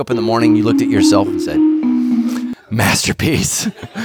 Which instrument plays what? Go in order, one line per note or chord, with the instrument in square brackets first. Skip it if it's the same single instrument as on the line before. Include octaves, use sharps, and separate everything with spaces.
[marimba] F4
D#4
C#4
D#4
F4
D#4
B3
A#3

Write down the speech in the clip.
up in the morning, you looked at yourself and said, "Masterpiece."